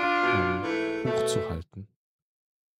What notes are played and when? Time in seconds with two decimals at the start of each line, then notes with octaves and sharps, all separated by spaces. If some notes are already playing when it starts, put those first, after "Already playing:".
Already playing: D4 F4
0.21 B2
0.63 G#2 E3 A3
1.04 B2 A3